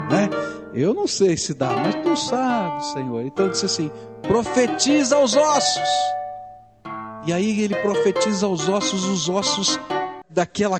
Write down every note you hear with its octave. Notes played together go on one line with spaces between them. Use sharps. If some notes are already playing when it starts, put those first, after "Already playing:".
Already playing: G2 D#3 A3
D#4 G4
A#4 D5
F#4
G4
D4 F#4
C4 D#4
D4
C4
D4
A2 G3 A#3
C4 D#4
D4 F#4
F#4
D#4 G4
C5 D#5
C5 D#5
C5 D#5
D#5
D5 F#5
D5 F#5
A2 A3
C5 D#5
A#4 D5
A4 C5
D4 F#4
C4 D#4
C4
D4
C4
D4
C4 D#4
D4 F#4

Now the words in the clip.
né? Eu não sei se dá, mas tu sabes, Senhor. Então ele disse assim: Profetiza aos ossos. E aí ele profetiza aos ossos, os ossos daquela